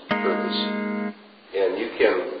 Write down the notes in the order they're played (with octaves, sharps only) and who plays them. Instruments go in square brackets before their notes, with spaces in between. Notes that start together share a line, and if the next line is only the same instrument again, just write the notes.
[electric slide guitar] G#3 A#3 D#4